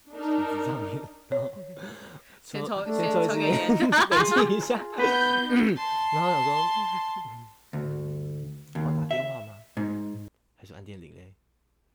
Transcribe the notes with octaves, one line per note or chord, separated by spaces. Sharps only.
D4 D#4 A#4
C#5
A3 D4
D#4
F4 F#4 G#4
B3 B4 G6
A5 C6
D2
D#2
E5
G#2